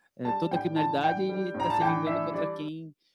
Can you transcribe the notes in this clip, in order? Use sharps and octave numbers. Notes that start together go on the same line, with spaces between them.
G3 A5
A2 G5
E3 A5
D4 G5
G3
A2
A#5
A5
E3 G5
D4 E5
G3 D5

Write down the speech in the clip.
é, toda a criminalidade, ele está se vingando contra quem